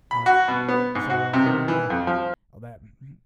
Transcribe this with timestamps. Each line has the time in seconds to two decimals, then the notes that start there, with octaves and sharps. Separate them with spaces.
0.11 B5
0.26 F#4
0.48 B2
0.68 B3
0.95 G#2
1.10 F#4
1.33 C3
1.46 D#3
1.68 E3
1.90 F2
2.07 F3